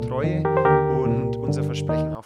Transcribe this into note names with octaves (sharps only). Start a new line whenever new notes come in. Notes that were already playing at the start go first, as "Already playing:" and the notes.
Already playing: C2 A#2 A4
F2 D#3
G4 A#4
C5
D#2 D3 G4 A#4
C2 A#2
G2 D3
D#2 D#3 D#4